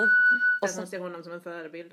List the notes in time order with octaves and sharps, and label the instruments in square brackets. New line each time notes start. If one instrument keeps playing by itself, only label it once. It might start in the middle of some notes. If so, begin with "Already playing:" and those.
Already playing: [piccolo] F#6